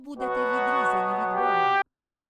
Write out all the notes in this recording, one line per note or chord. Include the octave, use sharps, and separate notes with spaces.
B2 F#3 B3 F#4
G4